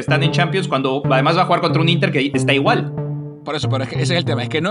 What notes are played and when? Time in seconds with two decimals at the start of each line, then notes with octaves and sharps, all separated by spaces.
0.08 C#3
0.24 D3
1.04 D3
1.70 C#3
2.34 C3
2.66 D3
2.98 D3
3.63 A#2
3.95 C3
4.27 A#2